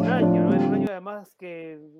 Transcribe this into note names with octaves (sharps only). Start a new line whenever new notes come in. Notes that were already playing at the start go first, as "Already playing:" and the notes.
Already playing: A2 F3 D4 F4
A2 F3 D4 F4
D3 G3 C4 F4